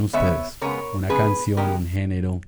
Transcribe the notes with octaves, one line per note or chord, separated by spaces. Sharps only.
C#3 G#3 B3 C#5 E5
C#3 G#3 B3 A#4 C#5
C#3 G#3 B3 G#4 B4
C#3 G#3 B3 G4 A#4